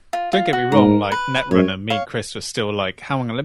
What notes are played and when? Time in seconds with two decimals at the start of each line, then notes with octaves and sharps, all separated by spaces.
0.13 F4
0.33 F4
0.53 F#4
0.72 G#2 A#4
1.12 B4
1.51 F#2 C#5
1.90 C#5 F5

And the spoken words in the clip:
Don't get me wrong, like Netrunner, me and Chris were still like, hang on, let